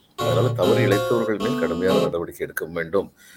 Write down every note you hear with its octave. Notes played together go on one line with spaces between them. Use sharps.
A#2 D3 F4 F#4
A#2 G#3 C4 F4
F4 F#4 C5 F5
A3 B3
D3 E3 F#3 G#3 A3 C4